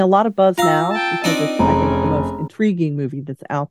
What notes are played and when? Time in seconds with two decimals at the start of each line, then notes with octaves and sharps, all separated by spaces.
0.58 F4 F5 A#5 E6
0.91 G5 A5
1.24 C4 D4 D#4 D#5
1.59 F1 C#4 G#4 A#5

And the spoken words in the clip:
a lot of buzz now because it's, I think, the most intriguing movie that's out